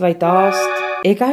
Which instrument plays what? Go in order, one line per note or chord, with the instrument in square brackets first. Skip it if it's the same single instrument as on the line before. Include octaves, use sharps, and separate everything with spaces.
[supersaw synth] F#4 D5 G#5 D6 D#6